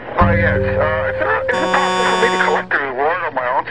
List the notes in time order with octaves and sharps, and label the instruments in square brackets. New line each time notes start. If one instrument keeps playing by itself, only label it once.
[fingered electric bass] D#1 G2 [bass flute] C5
[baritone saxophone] F#3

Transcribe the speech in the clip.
Oh, yes. Uh, is, it, is it possible for me to collect a reward on my own